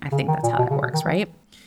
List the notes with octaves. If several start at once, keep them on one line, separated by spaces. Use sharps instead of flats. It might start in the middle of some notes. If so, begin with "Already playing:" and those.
C#3
D#3
A#2
B2
C#3
B2
D#3
E3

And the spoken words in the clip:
I think that's how that works, right?